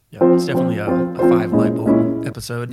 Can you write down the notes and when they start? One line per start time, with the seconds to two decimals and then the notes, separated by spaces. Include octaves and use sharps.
0.21 F3 C4 F4 C5
0.54 F3 C4 F4 C5
0.87 F3 C4 F4 C5
1.19 F3 C4 F4 C5
1.52 A#2 G#3 C#4 E4
1.86 A#2 G#3 C#4 E4